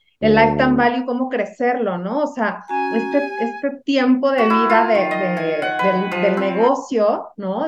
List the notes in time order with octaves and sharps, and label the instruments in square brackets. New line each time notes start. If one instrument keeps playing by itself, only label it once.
[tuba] D2
[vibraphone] C#4 F#4 A#5 [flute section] G#5
[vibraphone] G4
[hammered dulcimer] F#4
E4
F4
D#3
D#5
G#5
F#5
B4
F3
C4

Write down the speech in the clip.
el lifetime value, cómo crecerlo, ¿no? O sea, este, este tiempo de vida de, de, del, negocio, ¿no?